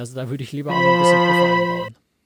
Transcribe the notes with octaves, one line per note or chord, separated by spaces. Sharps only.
F3 C5 B5